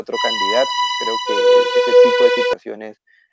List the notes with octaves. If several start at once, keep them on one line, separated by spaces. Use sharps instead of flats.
B5
B4